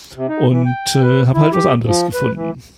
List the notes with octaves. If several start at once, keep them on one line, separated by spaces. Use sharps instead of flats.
C3
D#4
E3
G5
B4
E4
G4
F3
B4
E3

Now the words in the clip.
und äh, habe halt was anderes gefunden.